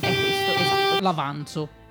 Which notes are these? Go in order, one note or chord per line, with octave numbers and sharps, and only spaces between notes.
G4
G4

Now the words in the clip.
è questo, esatto. L'avanzo.